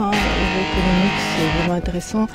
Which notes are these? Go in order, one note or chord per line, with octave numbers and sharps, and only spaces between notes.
G#2 D#3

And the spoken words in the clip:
Hein. Au niveau économique, c'est vraiment intéressant.